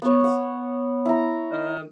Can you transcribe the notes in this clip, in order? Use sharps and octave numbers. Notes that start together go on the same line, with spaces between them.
B3 C#5
F#5
E4 A#5